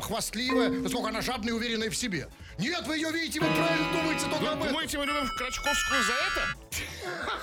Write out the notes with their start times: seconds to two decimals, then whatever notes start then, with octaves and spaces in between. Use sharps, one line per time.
0.50 C4 A#4
3.41 D#3 E3 C#4 F#4 D#5 B5 D#6 G6
5.03 E6 C#7
5.66 F6 A6 C#7 D#7 F#7
5.90 D6 F6 F#6 G#6 B6 C7